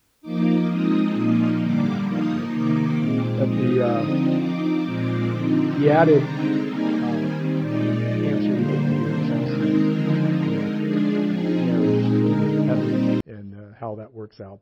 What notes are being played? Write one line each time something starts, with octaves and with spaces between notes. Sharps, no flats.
F3 A#3 D#4 D6
F3 G#3 C4 D#4 D#6
A#2 F3 A#3 D#4
D3 G3 A#3 D6
F3 A#3 D#4 D#6
C3 D#3 A#3 D#4 D6
A#2 G#3 C4
F3 G#3 D#4 D#6
D3 F3 C4 D#4
F3 C4 D#4 D6
A#2 F3 G#3 C4
D3 F3 C4 D#4
C3 D#3 G3 D4 D6
D3 G#3 C4 D#4 A#5
D#3 G3 A#3 D#4 G#5
D#3 G3 C4
A#2 G#3 D#4 D5
F3 G#3 D#4
D3 G3 A#3 C5
C3 D#3 A#3 D4
D#3 G#3 C4 D#4 A#4
D3 F3 G#3 C4 D#4
D3 G#3 D#4 A#4
F3 G#3 D4 G#4
F3 C4 D#4 G#4
A#2 G#3 C4 D#4 G#4
D3 G#3 D#4 A#4
A#2 G3 C4 D#4 C5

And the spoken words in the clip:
normally have them up here. But the uh, the added uh, answer we get in here is also with uh, marriage in heaven and uh, how that works out.